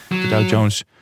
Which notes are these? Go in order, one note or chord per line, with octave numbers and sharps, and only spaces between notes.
F#3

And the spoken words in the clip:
de Dow Jones